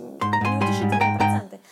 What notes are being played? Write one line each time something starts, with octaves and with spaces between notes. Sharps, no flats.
G#2 C6
A#5
G#2 G#5 C6
G3 G#5 C6
G#2
G#5
G#2 G5 A#5
G#2 G5 A#5